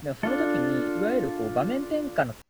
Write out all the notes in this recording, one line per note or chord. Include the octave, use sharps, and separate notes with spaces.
D4 F4 A4